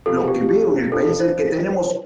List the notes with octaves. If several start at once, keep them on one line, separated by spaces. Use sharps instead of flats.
F2 C3 F3 A4
G4
G4
F2 F3 D4 A4
A4
C5